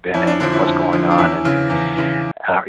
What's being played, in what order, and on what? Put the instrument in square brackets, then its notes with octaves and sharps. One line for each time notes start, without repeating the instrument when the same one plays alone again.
[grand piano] F2 C#4 E4
D4
D3 F3 D4
C#4 E4
F2
D3 F3
D4
E2 C#4 E4
C#3 E3
E2
C#3 E3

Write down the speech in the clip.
been in, and what's going on, and are